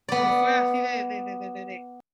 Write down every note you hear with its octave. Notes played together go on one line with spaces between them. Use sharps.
B3 D5